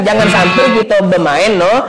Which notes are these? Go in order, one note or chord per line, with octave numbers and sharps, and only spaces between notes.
F3
A3
A4
F#3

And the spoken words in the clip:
Jangan sampai kita bermain no,